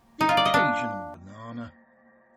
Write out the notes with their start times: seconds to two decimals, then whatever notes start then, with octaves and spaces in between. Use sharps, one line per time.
0.21 D#4
0.29 F4
0.37 D5
0.45 D#5
0.54 D4